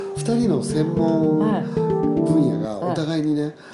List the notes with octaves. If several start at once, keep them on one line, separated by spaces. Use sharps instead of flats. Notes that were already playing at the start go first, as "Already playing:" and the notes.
Already playing: G4
D3
G3 A#3
D3 A4
G3 A#3 A#4
E3 A#4
A#3
E3 A4
G4
A#3 D4
E4
E3